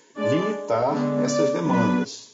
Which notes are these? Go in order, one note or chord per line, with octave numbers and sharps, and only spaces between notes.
G#3 D4 D5
D3 G#3 B3 D4
D5
F#3 B3 D4 B4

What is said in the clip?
limitar essas demandas.